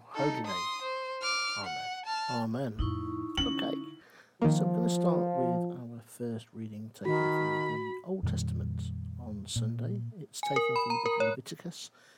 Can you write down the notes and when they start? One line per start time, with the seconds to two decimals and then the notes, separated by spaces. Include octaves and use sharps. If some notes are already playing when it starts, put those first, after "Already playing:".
0.15 D#4 A4
0.47 C6 D#6
0.82 C5
1.22 D6 F6
1.64 F#5
2.06 A5 F6
2.79 F2 A2 D#4 E4 C#6
3.37 D3 E3 C#4 F#7
4.42 D#3 F3 A#3
7.06 D#3 F#4 B5
8.23 F2 A#2 D#3 G3
9.56 A#2
10.43 G#5
10.56 A#4
10.76 B5
10.90 A#5
11.06 A#4
11.20 C#5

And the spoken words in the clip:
holy name. Amen. Amen. Okay, so we're going to start with our first reading taken from the Old Testament on Sunday. It's taken from the book of Leviticus